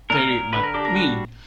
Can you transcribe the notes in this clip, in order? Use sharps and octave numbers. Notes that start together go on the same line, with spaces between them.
A#2 A#4
A#2
D3 B4
A#4
D4 G4
A#4
G3 F#4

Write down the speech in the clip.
Terry McMillan